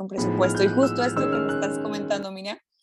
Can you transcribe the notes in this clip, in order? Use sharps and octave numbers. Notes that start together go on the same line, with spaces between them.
A2 F3 G#3 B3 D#4 B5
B5
F6
G6
F#6
E6
F6
D#3 G#3 C#4 E6
F6
F#6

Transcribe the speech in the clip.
un presupuesto. Y justo esto que me estás comentando, Miriam,